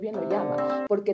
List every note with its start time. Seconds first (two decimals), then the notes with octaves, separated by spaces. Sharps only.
0.14 C3
0.30 D3
0.58 C4
0.69 C4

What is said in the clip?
bien lo llama, porque